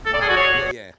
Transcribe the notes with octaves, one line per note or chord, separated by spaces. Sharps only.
A4
D5
G#4
F#4
C#5